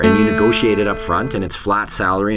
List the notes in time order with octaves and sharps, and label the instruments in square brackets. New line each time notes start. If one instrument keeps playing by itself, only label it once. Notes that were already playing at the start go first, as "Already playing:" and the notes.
[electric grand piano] A3